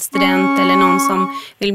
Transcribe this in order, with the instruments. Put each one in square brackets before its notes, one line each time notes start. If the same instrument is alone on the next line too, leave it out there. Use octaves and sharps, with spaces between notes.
[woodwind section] C#4 C#6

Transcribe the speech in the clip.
student eller någon som vill